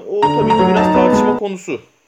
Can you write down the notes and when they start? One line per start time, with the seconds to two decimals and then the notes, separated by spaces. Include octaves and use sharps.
0.22 D3 A#5
0.41 A3
0.50 A#5
0.59 F#3
0.76 D#4 A5
0.94 B3
1.13 G#3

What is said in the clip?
O tabii ki biraz tartışma konusu.